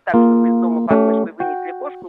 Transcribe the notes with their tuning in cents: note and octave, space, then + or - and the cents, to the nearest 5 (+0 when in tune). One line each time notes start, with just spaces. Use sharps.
A#3 +0 F4 +0 G#4 +25
A3 +0 C#4 +20 G4 -30
F#4 -15 G5 +0